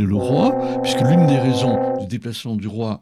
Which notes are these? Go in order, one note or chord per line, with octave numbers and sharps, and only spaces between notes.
B2 C4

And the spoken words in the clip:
et le roi, puisque l'une des raisons du déplacement du roi